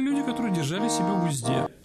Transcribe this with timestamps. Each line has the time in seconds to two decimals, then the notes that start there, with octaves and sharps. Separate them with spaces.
0.10 D#3 A#3 D#4
0.77 D#3 A#3 D#4
1.43 C3 D#3 A#3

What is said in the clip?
люди, которые держали себя в узде.